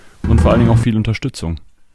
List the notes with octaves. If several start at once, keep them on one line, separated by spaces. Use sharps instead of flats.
D#1
E3
A#2
A#2